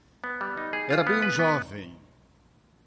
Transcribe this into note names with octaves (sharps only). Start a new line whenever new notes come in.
B3
G3
D#4
G#4
F4
B3
B4
B3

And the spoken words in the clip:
Era bem um jovem